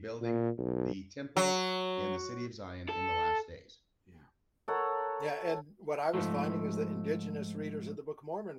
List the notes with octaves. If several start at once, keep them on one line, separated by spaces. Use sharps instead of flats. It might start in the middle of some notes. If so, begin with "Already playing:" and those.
A#2
B1
F#3
A4
A4 A#4 C#5 F#5
G#2 E3 F3 A3